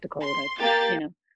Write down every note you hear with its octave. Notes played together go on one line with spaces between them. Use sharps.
C6
A#3 G4 A6